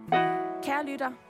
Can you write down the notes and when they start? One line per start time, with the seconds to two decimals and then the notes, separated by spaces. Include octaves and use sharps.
0.12 E4 F#4 D#5 F#5